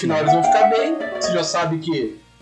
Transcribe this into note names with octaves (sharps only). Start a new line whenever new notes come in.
B4 D5 E5
E5 F#5
D4 F5 G5
F5
E5 F#5
D4 C#5 D#5
D5 E5
F#4 D5
C#5 D#5